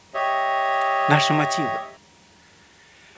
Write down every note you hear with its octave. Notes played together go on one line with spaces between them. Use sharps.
G4 C#5 D#5 E5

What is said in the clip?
Наши мотивы.